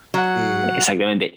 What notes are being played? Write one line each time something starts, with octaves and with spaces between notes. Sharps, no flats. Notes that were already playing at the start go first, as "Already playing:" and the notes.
F#3 F#5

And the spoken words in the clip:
Eh, Exactamente.